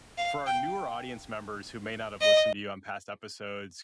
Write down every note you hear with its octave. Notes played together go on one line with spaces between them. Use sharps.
F5
G5
D#5